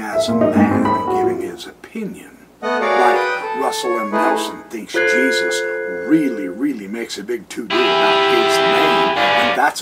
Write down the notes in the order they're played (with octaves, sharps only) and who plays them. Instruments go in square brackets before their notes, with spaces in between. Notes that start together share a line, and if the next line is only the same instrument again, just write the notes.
[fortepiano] E5
A#2
D#4
G#2
C4
B5
F#4
F4
[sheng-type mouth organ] A3 B3 D#5 F#5
F#4 G#4 A#4 C#5 D5 F5
B4 G5 D#6
A4
C#5
A3 D#4 E4 G#4 B4
[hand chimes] F4 A4 C5 F#6 G#6 C7
[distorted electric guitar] E4 G#4 [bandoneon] G4 E6
[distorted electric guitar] G2 C#4 [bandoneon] D5 F5 G#5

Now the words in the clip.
as a man and giving his opinion. Like Russell M. Nelson thinks Jesus really, really makes a big to-do about his name, and that's